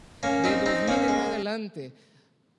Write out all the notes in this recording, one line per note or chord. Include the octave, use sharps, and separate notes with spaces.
A#3 C#4
C4 D#4
C4 D#4
A#3 C#4
G#3